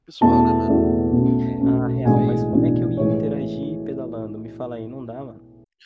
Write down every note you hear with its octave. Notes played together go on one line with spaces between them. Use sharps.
E2 B2 A3 E4 A5
E2 B2 A3 E4
B1 B2 A3 C#4
B1 B2 A3 C#4
B1 A2 E3 G#3 D4 G#5
B1 A2 E3 G#3 D4
A2 E3 G#3 C#5